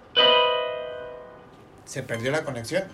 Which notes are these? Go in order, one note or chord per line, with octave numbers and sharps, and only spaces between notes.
B4 C5 D#5 E5 B5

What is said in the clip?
Se perdió la conexión.